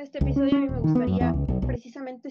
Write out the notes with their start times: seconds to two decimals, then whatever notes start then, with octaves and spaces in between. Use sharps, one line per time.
0.21 C#2
0.36 C#4
0.52 C#4
0.69 D#1
0.84 D#3
0.95 B3
1.07 F#2
1.21 E2
1.34 C#2
1.48 B1
1.62 B1